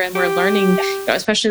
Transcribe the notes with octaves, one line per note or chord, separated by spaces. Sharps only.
G4